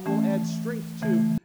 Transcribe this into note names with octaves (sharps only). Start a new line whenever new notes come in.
E3 A3 C#4
C#3 E3 A3